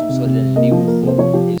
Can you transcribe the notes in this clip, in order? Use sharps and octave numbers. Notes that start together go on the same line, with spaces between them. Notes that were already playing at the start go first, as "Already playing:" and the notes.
Already playing: D#4 E5
C3
C3
C3
A#3 D#5
F3
A#3 A#4
C3 C5
F3 C#5
F3 G4